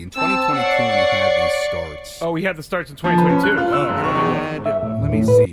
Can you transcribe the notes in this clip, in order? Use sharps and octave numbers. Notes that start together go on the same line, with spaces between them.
C4 A5 E6
C#5 D5 F#5 C#6 C7
F3
B4
C#4
F#6
F4
E6
F#1
C#6
E2
E5
A2
D#2
A2
B4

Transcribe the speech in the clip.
In 2022, when he had these starts, Oh, he had the starts in 2022. He oh, let me look. Let me look. Let me look. see